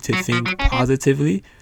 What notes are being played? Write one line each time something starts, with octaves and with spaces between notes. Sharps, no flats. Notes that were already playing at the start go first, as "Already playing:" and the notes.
F#3
F3
F#3
C#4
C4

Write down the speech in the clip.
to think positively,